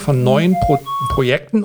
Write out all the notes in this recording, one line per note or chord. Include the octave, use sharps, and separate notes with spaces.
G#3
F5
C#6